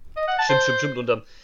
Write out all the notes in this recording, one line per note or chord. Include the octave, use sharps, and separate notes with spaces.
D#5
F#5
A5
C5